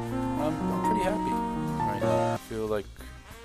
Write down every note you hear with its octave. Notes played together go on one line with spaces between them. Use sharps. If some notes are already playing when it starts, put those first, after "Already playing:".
Already playing: A#2 A5
C4
D#4
F#3
C6
D#4 A#5
D#4
A#3
D#3
A#2 A5
A#2 C#5
D#5
F5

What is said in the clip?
I'm I'm pretty happy right now. I feel like